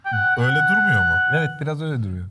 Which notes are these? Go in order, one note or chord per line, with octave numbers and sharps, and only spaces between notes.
G5
F#5
F#5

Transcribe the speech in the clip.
Öyle durmuyor mu? Evet biraz öyle duruyor.